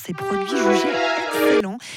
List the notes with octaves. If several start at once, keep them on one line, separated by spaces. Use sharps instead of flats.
G4
E4 F#4 B4
E5 F5 G#5 A#5
D#4 G#4 A#4 D5